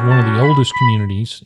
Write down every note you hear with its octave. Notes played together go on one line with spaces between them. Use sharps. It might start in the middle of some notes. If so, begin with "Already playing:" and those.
Already playing: G3 C#4 F#4
A5
B5
B5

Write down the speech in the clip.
one of the oldest communities